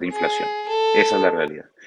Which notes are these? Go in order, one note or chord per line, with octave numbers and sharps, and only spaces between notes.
G#4
A4